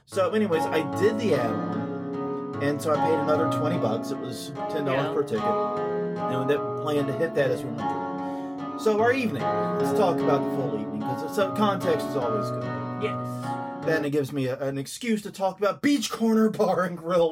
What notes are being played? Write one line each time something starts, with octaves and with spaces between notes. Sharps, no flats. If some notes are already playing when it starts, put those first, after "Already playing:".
A2
F#3 C#4
A2
F3 B3 D4 F4
C#3
F#3 B3
A2
F#3 C#4 F4
B2
A3 F4
F3
G#3 D4 F4
D3
G#3 B3 F#4
F3
G#3 B3 D4
B2
A3 F4
D3
F#3 C#4 F4
F#3
B3 D4 F4
A2
F3 G#3 B3 F#4
C#3
F#3 A3 D4 F#4
D3
F#3 C#4 F#4
B2
A3 D4 F#4
B2
F#3 B3 F#4
B2
F#3 C#4 F4
D3